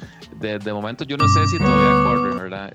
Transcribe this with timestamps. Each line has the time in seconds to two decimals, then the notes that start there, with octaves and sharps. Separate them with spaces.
1.20 G2 B2 C#4 D6
1.60 D2 G3 A#3 B3 C#5